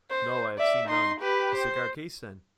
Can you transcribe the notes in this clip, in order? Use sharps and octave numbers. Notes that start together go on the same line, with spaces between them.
C5
D5 E5
D#4 C6
G4 B4
C5